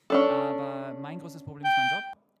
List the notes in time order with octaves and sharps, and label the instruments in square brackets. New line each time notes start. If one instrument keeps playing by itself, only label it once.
[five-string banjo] C#4 D4 A4
[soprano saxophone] G5